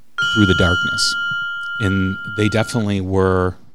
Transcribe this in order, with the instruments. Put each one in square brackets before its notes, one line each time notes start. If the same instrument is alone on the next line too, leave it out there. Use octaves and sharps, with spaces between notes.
[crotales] F6 F#7